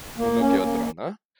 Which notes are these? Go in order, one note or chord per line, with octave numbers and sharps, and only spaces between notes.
A#3
C#4
A#3